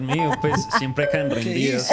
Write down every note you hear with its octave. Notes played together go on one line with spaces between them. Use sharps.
A5
C#5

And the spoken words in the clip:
mío, pues siempre caen rendidas.